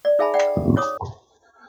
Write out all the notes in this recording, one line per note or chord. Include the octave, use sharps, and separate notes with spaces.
D5
D#4 G#4 E5 G#5 A5 B5
D5 F#5 G5
D#4 C#5 D6 D#6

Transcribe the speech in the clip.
Um,